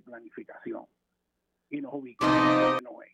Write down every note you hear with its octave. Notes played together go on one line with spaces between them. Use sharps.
C3 F3 B3 D#4 D#5 D6